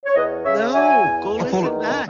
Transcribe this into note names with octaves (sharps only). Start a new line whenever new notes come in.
C#5
E2 B4 D#5
C#3 C#5 E5
F#3 E5 G#5
E2
E2
D#3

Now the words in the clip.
No, go I listen back.